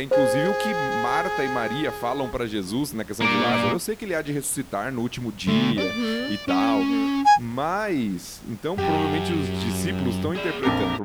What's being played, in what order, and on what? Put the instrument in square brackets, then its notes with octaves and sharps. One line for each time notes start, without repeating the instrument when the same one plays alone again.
[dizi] G#4 [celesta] C5
[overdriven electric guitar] A#3 D5
[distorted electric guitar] D3 A3
D5
C#4
[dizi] G#5
[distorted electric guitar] F#2 [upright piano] G4
[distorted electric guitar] G#4 D5
[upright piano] A#1 F2 D6 [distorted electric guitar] A#4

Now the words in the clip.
inclusive o que Marta e Maria falam para Jesus na questão de Isso. Lázaro. Eu sei que ele há de ressuscitar no último dia uhum, e tal. Uhum. Mas, então provavelmente os discípulos estão interpretando, por